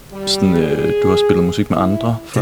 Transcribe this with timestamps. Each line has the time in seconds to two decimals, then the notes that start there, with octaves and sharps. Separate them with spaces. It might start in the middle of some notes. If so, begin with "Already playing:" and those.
0.11 G3
0.62 G#4
1.75 E4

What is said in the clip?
sådan, øh, du har spillet musik med andre før.